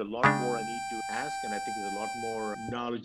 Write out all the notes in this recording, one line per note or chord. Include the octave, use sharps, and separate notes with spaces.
C#3 G#3 D4 G5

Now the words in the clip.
a lot more I need to ask, and I think there's a lot more knowledge